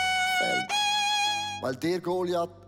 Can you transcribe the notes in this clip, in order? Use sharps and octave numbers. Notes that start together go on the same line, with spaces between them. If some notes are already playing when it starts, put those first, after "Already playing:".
Already playing: F#5
G#5